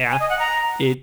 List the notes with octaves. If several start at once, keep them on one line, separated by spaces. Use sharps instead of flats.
G#5
D#5
F#5
A#5